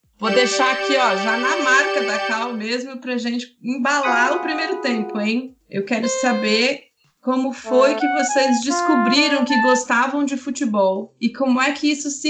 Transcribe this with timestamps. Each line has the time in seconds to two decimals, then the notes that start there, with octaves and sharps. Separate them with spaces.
0.23 G4 D5 G6 C#7 E7
4.03 F4 F#4 G#4 F#5 B5 D#6
6.03 C5
7.66 A3
8.00 F#5
8.29 G#5
8.71 F4
9.16 D4
9.49 A5